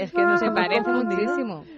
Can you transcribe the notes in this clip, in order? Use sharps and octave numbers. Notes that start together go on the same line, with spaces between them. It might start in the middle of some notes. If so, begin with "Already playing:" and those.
F4
E4
F4
G#4
F4
F4
F4